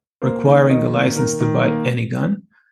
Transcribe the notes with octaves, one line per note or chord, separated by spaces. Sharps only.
A#3 C5
D#3
D#3 D#5
A#3
D#3 A#4
D#3
A#3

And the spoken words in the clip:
requiring a license to buy any gun,